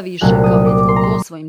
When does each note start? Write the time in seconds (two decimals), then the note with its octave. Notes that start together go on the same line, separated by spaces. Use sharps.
0.21 C2 A#2 F#3 A3 F#6
0.44 D#6
0.66 D6
0.89 C6
0.96 A#5
1.03 C6